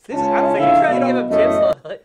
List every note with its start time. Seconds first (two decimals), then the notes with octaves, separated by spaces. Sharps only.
0.13 C#2 C#4 F4 A5
0.57 A#1 D3 E4 E5 F5
0.89 B2
1.31 A1 F#2 A3 C#4 E4 D#5